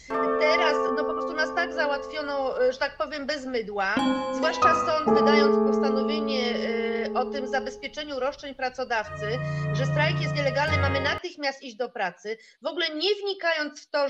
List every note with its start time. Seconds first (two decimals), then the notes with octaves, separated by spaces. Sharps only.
0.10 A3 C4 D5
3.97 C4 G#5
4.43 B4
4.62 D#6
5.06 A3 G#4 D6
9.04 F2 D3 D#5
10.67 F#2 G#4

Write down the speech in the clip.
teraz no po prostu nas tak załatwiono, że tak powiem, bez mydła. Zwłaszcza sąd, wydając postanowienie y, o tym zabezpieczeniu roszczeń pracodawcy, że strajk jest nielegalny, mamy natychmiast iść do pracy, w ogóle nie wnikając w to,